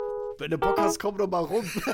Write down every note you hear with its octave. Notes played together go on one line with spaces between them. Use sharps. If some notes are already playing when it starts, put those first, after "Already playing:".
Already playing: G#4 B4
G4 A#4
E4 G#4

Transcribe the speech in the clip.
wenn du Bock hast, komm doch mal rum.